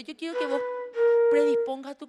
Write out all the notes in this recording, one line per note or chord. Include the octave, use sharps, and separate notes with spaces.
B4
B4
A#4